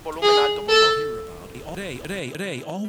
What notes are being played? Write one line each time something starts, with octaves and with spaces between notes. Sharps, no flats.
G#4
A4